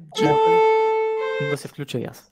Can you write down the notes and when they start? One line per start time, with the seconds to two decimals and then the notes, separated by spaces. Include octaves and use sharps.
0.16 A4
1.18 C5